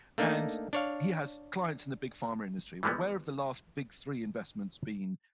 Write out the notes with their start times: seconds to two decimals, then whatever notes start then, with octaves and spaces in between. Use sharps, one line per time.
0.18 A3 A#3 D4 D#4
0.73 D4 C#5 F5
2.83 E3 F3 G3 G#3 B3